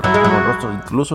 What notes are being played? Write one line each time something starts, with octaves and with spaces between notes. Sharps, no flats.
F#3 E4
G#3
F#3
F#4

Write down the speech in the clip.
Raquel Buenrostro, incluso